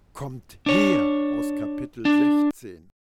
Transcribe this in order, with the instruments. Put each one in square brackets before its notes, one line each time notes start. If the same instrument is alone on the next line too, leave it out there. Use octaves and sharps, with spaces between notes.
[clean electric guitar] D4 C#5
D4